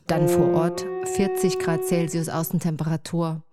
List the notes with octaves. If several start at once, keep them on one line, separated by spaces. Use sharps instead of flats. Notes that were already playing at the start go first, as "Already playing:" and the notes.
F3
F#4